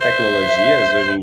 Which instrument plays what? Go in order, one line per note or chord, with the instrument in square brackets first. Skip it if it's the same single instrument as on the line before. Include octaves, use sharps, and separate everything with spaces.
[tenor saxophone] C5 [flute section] E5